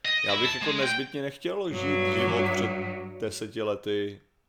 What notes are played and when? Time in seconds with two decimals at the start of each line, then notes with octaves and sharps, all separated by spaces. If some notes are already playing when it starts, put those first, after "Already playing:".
0.05 D#5
0.30 E4
0.46 A5
0.62 G#3
0.83 G5
1.72 G2 F#3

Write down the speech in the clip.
já bych jako nezbytně nechtěl žít život před deseti lety,